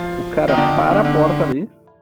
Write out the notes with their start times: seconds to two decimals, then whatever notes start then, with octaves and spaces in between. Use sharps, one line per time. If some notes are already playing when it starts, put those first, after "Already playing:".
Already playing: F3 F4
0.48 D#3 D#4
0.57 D3 D4
0.76 D#3
0.90 D3
1.05 D3